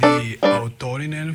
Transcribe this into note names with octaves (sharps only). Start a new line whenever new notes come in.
D4 A4 D5
G3 D4 B4 D5